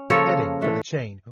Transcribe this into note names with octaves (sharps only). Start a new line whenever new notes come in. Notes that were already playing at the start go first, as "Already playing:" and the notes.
Already playing: C#4
C#3 F3 A#3 A4 C#5
E3 A3 D4